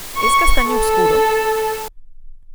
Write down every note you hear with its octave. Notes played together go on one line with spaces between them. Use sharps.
C#6
A4